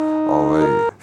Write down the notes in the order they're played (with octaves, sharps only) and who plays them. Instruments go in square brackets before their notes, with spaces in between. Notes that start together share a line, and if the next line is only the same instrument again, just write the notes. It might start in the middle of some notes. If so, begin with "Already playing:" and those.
Already playing: [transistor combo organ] D#4
A#4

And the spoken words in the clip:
ovaj,